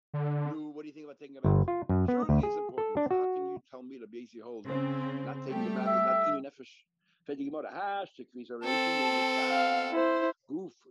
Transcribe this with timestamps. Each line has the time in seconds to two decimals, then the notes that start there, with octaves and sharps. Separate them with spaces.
0.14 D3
1.44 G1
1.68 F4
1.89 F#2
2.08 B3
2.29 D2
2.43 G#4
2.78 A4
2.97 D4
3.11 F#4
4.66 C#3 C4
5.47 G3 A3 G4
5.87 E5
8.64 C4 A4 A5
9.51 F5
9.92 E4 C5